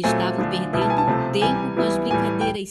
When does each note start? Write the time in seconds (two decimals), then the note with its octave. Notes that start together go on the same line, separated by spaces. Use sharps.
0.04 A#2 F#3 A3 C4 G#5
0.38 D3 F3 A3 D4
0.73 B2 G3 B3 E4
0.81 A5
0.90 G#5
0.98 A5
1.08 C3 F3 A3 C4
1.41 C3 E3 G3 G#5
1.77 E3 G3 B3 E4
2.10 A2 E3 G3 G#5
2.41 G5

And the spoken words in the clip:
estavam perdendo tempo com as brincadeiras